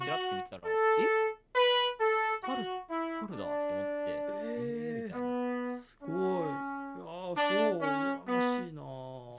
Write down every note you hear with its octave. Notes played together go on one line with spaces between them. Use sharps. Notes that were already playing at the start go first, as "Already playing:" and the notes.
Already playing: F#4
A4
B4
A4
F#4
E4
D4
B3
C#4
D4
C#4
B3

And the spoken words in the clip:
チラッて見たらえ？春春だと思ってえーえーみたいな。すごい。いやーそう羨ましいなー。